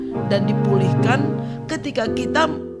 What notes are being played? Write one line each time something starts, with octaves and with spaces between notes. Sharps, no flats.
A#2 C#3 G#3 A#3